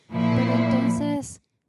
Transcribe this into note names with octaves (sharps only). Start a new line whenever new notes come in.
A#2 F3 E4